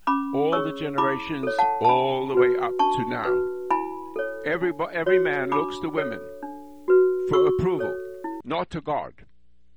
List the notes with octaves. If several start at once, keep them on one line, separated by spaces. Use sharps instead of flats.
C#4 B5 D6
G#4 C#5 C#6 E6
E4 B5 D6
A4 C#5
F#5 A5
A5
D4 G#5 B5
F#4 B4
D4 A5 C#6
F#4 B4
E4 G#5 B5
A4 C#5
D4
F#4 C#5
D4 B5 D6
A4 C#5
D4
F#4 B4
F#4 C#6 E6
A4 C#5
E4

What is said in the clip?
all the generations all the way up to now. Every, every man looks to women for approval, not to God.